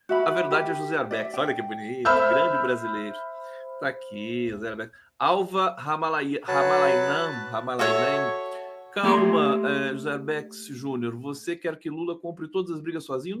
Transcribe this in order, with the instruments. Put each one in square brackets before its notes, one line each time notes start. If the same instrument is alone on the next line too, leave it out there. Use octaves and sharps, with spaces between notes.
[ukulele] F#4 E5 B5
G4
D5 E5
G5
[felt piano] C5 E5 B5 E6 F6 G6
[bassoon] F#3 [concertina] B4 A5 F#6
[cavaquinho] F#4 A4 C#5 E5
[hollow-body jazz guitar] A3 A#3 G4 C6